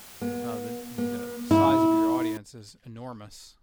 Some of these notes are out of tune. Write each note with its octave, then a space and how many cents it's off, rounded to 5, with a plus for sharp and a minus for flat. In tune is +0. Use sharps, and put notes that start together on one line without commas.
B3 -40
B3 -45
E4 -20